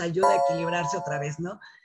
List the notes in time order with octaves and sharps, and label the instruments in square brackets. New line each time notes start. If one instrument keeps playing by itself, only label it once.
[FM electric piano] C#5 F5 A5 B5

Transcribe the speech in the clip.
ayuda a equilibrarse otra vez, ¿no?